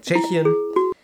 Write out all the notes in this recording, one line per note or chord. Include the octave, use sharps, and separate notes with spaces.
E4
G#4
F#4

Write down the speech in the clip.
Tschechien,